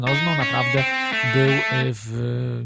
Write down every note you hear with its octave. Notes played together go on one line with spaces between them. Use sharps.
D#4
C#4
C4
A3
A3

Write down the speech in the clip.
nożną. Naprawdę był e, w,